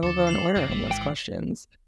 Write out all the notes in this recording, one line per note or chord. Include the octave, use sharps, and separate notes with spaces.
D#2 D3 A4 D6 A6
C7 F7 F#7
F#2 E3 A#3
G#1 E3 G#3
G5